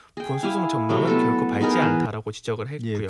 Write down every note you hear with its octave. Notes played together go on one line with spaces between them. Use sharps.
G#4 G5
E4 F5 G#5
C3 F#3 A3
B3 A4
B3 D#4 G#4 A#4
E3 B4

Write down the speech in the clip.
본 소송 전망은 결코 밝지 않다라고 지적을 예, 했고요.